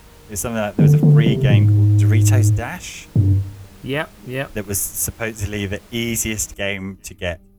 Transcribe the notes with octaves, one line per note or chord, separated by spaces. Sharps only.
D3
D3
C3
G#2
G2